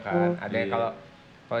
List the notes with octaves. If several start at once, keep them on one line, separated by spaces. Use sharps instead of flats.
F3